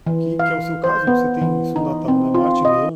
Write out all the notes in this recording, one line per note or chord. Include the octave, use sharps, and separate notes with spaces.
E3
F5
C5
B3
E3
D#4
C4
F4
D#5